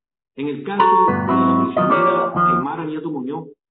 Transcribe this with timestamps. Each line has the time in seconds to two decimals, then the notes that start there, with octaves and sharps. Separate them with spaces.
0.79 F#4 A4 A#5
1.08 D2 G2 A#2 B3 B4
1.28 G#2 F#3 C4 E4 F#4
1.77 D#3 F#3 G#3 F4 D#5
1.90 A#3 F4 G4 C#5 D5
2.35 D#2 F3